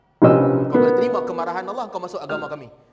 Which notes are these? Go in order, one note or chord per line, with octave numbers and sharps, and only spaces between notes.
A#1 C3 B3 C#4 D#5 E6
B3 A#4
F6